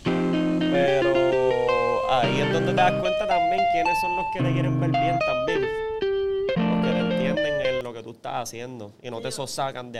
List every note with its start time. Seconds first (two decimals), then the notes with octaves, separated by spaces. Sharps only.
0.06 F3 C4 D#4 G4
0.33 D#4
0.61 D#4
0.74 F4
0.88 G4
1.02 F4
1.15 F4
1.33 G4
1.51 A#4
1.69 C5
2.23 C3 D#3 G3 A#4
2.44 A4
2.51 G4
2.78 D#5
3.05 D#5
3.31 F5
3.58 F5
3.86 A5
4.40 C3 D#3
4.94 F5
5.21 D#5
5.48 A4
5.55 G4
5.63 A4
6.02 G4
6.49 C5
6.56 F3 A3 D4 A#4
6.83 A#4
6.92 C5
7.00 A#4
7.11 C5
7.37 D5
7.65 C5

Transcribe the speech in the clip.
Pero ahí es donde te das cuenta también quiénes son los que te quieren ver bien también. Los que te entienden en lo que tú estás haciendo y no te sosacan de